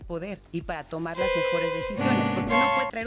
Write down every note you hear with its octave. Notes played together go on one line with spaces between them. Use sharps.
B4 C5
G#2 C3 A#3 B3 C#4 D4
C#5 F5 A5 C6 C#6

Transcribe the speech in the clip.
poder y para tomar las mejores decisiones, porque uno puede traer